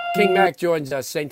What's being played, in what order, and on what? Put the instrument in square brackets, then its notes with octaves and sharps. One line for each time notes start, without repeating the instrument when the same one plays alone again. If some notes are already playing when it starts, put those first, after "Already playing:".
Already playing: [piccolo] F5
[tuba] F#3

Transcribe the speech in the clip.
King Mack joins us, St.